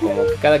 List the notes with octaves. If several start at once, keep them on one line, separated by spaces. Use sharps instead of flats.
E4
D5
A#4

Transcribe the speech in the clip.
como que cada